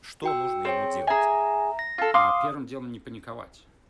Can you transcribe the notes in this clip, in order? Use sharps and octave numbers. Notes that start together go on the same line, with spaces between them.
F#4 G5 E6
C4 G#4 C#5 G5
G#4 E5 G#5 A#5
A#6
F4 A4
F5 C6 D6 D#6